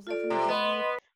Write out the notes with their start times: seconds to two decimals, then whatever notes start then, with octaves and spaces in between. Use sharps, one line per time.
0.07 F4 A4 D5
0.30 C3
0.48 B3 D#5 B5 C6